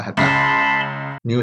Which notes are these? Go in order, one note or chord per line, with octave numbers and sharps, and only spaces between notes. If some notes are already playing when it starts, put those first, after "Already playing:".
C#2 C#3 A5 B5 C6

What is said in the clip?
હતા. ન્યૂ